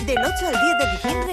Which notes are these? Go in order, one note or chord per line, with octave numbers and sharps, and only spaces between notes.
F#5
F5
B3